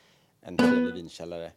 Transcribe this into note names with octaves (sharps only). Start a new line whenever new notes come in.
B3